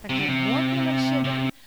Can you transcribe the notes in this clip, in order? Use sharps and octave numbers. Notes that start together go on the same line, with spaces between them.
C3
D3
C3
C3